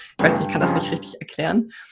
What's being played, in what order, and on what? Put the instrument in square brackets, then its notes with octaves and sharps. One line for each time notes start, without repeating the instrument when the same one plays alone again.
[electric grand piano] E2 C#3 E3 A3 [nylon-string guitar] G2
[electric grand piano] F2 C#3 F3 C#4 F4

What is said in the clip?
Ich weiß nicht, ich kann das nicht richtig erklären.